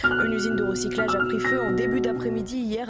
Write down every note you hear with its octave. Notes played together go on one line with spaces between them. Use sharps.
B2 F6
F#6
F6
B2
B2
B2
B2 F6
E6
B2 F6
B2 A#6
B2
B2
B2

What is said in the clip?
Une usine de recyclage a pris feu en début d'après-midi hier.